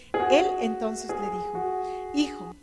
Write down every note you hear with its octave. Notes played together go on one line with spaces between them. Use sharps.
G#4
F#4
G#4
F#4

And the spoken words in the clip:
Él entonces le dijo, Hijo,